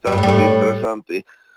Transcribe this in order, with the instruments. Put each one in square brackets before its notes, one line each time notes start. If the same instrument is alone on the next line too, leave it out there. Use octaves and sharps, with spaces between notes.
[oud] G3
G2
A2
G3
A2